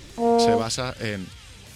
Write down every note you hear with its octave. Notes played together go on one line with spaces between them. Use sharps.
A#3